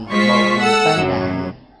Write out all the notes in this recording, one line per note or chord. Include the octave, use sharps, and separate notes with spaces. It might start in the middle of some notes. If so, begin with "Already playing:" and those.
G#3 F4 C5 C#6 B6
A4 F#5 E6
F#2 F#3